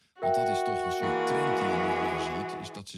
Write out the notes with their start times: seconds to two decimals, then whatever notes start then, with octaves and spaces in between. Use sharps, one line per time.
0.22 F#4 A#4 E5 G5
1.02 E3 G#3 A#3 G#4